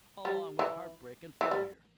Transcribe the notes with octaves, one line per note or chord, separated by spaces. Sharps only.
G3
E3
E3
G3